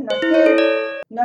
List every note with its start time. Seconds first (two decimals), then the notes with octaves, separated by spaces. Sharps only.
0.10 C5
0.22 E4
0.34 C#5
0.46 A4
0.58 D5